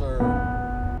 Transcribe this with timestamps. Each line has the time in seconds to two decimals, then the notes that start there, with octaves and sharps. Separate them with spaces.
0.20 B3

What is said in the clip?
are